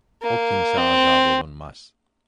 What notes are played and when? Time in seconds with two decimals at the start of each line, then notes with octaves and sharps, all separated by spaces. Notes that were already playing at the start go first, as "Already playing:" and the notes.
0.23 A#3
0.77 C4